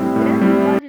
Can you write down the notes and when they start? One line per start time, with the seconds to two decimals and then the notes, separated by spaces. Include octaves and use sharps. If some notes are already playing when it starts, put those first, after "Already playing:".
Already playing: A2 G3 C4 E4
0.16 A2
0.41 G3 C4 E4